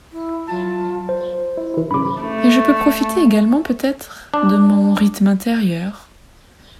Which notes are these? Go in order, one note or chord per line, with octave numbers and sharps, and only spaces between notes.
E4
F#3 F4 A5
C5
E4
E3 E4
G2 C#3 B5 D6
A3
D4